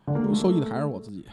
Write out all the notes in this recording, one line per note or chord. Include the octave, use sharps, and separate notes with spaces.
D3
A#3
G#3
A3